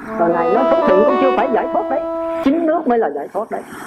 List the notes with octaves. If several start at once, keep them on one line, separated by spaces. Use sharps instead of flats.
A3
B3
E4
D4
F#4
E4